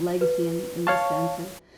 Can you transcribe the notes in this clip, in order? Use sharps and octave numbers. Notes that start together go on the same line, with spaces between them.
B4
C#5 F5 A5 C#6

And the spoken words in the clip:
legacy in, in the sense of